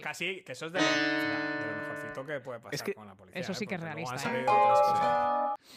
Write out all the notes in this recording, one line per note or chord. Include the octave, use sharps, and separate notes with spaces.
D3 D#4
A#3 B4
G#3 C5 D5 G#5
D6 E6
B3 D4 D#5